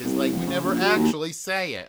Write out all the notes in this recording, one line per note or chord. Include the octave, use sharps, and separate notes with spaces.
C2
F1
C#3
A#1
F#3
D#2